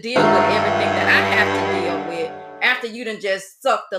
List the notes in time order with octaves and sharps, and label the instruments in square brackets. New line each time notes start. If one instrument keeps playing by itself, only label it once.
[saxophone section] G2 [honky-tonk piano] D#3 G#3 F4 [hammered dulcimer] F#3 A3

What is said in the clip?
deal with everything that I have to deal with after you done just suck the